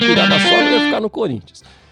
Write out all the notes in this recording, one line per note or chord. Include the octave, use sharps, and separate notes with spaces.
A#3
G3
G3
F4
D4